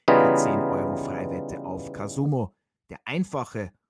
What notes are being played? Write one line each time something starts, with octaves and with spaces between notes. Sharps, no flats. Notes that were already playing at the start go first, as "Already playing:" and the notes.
C#3 E3 G3 B3 D#4 F4